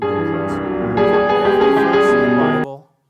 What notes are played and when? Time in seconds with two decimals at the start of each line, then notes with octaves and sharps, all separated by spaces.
0.02 G2 G#4
0.18 E3
0.34 G2
0.49 C2
0.65 F#3
0.81 A#2
0.97 G3 G#4
1.13 G3 G#4
1.29 B3 G#4
1.45 G#3 G4
1.61 C#4 G#4
1.76 G#3 G4
1.93 G3 G#4
2.09 B2
2.25 B2
2.40 D#3